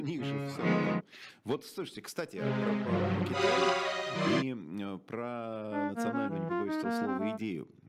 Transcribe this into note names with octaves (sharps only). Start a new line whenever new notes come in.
C#3
D3 D#3 F3 G#3 B3
C3 G#3
G2 F3 F#3
F#4 G4 C#5 F5 B5 D#6
D#5
D#3 F#3 E4 D5 C6
D4
A#3
C#4
E3
F4
D#4
A#3
C4
A3